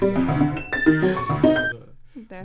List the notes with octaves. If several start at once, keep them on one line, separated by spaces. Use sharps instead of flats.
G3
F2
D2
D3
E7
A6
D#3
F#3
C#6
D2
D#4
G6